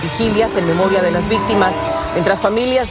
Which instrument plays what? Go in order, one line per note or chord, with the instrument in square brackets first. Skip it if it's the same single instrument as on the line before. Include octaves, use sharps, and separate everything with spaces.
[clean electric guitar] E3 C#4 D4 [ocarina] G4
[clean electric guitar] G#3 [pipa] B4
[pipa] C3
[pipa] E4 F#4 [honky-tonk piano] B5
[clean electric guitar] D#4 G4 A#5 [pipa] A#4 G5 [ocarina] E5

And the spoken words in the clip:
vigilias en memoria de las víctimas, mientras familias